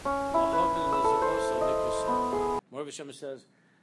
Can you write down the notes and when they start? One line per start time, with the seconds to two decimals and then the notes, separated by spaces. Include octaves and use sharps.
0.05 C#4
0.34 E4
0.53 B4
0.93 E6
1.04 A4
1.22 C5
1.61 D#5
2.07 B3
2.33 G#4